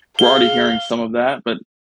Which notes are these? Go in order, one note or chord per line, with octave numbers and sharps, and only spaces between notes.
G#4 F5 G7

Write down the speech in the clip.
we're already hearing some of that, but